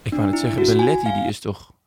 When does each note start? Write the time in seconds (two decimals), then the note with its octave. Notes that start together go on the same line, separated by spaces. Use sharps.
0.12 D4
0.33 E4
0.58 F#4
0.79 G#5
1.06 F5